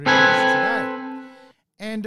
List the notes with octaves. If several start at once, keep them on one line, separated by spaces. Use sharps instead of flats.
C4 A4 B4 G#5